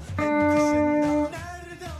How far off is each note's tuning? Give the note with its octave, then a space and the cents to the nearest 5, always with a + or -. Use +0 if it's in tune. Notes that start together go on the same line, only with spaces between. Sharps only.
D4 +20